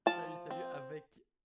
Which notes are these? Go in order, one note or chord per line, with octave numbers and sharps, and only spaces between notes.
F3 A5
C4